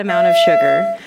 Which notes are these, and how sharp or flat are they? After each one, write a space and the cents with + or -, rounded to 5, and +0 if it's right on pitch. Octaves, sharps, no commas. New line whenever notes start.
E5 +35